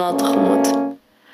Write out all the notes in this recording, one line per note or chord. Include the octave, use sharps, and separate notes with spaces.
B2 F#3 A3 A#3 C#4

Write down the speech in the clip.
al tegemoet.